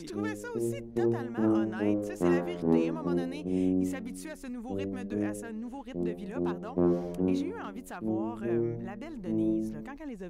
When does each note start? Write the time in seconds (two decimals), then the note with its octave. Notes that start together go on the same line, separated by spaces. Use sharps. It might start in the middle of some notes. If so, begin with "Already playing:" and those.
0.13 G#2
0.55 A#2
0.96 A#2
1.38 A2
1.79 G#2
2.20 F2
2.62 E2
3.04 F2
3.45 F#2
4.69 G2
5.11 G#2
5.94 F2
6.35 F2
6.77 F2
7.18 F#2
8.01 A2
8.43 A#2
9.26 A2